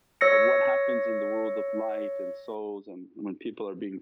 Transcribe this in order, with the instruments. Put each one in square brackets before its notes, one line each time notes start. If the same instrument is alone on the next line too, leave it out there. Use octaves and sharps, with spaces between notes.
[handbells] C#5 E6 A#6 C#7